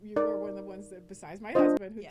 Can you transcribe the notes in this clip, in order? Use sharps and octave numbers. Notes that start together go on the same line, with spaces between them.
D#4 A#4 D5
D4 F4 C5 D#5